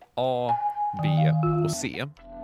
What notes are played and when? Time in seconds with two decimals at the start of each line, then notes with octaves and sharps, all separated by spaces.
0.49 G#5
0.99 D#3
1.17 F5
1.43 F4